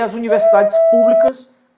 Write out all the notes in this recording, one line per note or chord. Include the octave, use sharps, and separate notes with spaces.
D#5
E5
D#5
E5